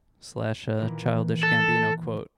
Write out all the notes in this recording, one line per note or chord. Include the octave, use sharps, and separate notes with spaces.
A#2 D#3 E3
A4 F#6 A6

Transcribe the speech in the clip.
slash uh, childish Gambino quote.